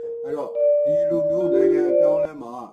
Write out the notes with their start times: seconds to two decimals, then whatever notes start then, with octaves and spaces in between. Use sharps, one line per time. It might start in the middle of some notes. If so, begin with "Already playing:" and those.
Already playing: A#4
0.55 D5
1.41 F4
1.52 G4
1.64 F4
1.84 C5
1.89 D5